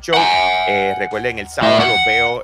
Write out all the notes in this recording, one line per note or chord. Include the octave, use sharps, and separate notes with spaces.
F#5 G#5
A2 E5
F#5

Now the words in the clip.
show. Eh, recuerden, el sábado los veo